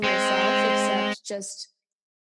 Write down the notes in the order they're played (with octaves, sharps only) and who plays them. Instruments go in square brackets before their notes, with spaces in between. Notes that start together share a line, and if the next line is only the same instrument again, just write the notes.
[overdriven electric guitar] G#3 [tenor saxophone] C4